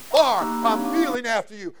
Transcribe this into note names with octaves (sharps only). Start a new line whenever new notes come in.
E5 F#5 A#5 B5 C#6 D6
A#3 D#4 G4 A#5 E6 F#6
C4 D4 D#4 G4 C#5 F5
F5 F#5 A5 C#6 D6